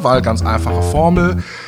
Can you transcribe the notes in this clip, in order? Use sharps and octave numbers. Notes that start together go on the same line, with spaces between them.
F2
E2
F2
F2
F2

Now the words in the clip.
Weil ganz einfache Formel,